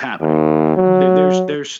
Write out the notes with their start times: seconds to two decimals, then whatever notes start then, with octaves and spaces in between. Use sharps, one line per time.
0.22 D#2
0.77 F#3